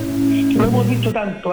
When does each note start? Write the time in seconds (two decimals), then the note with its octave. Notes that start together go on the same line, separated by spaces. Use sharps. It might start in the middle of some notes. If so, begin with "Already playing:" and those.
Already playing: A2 C#4 E4
0.55 A#2 G3 A#3